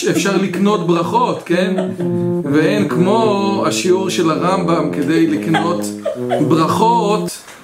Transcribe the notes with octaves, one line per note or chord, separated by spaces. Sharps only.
F3
F#3
F3
D3
B2
A2
A2
F2
G#2
B2
F3